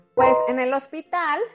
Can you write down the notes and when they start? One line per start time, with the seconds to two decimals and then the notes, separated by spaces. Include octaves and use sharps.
0.17 B4
0.20 A#5
0.23 C6
0.26 D#5